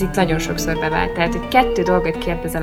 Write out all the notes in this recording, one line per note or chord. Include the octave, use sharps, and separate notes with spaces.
D3
E3
D4
A3
A#4
A#5
B1
A#3
D5
A#4
A#5
B3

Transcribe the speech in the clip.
itt nagyon sokszor bevált. Tehát, hogy kettő dolgot kérdezel